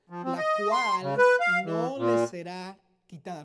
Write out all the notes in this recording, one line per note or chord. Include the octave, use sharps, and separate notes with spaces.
F3
C4
D#5
C6
C#3
B4
F5
E3
A#2